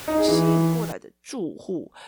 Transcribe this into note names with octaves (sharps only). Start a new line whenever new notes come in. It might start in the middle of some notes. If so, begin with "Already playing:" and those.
D#4
G#4
E3